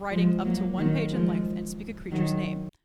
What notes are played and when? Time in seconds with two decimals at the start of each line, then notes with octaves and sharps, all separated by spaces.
0.10 F3 G#3
0.43 F#3 A#3
0.78 D#3 F#3
1.10 F3 G#3
2.11 D#3 F#3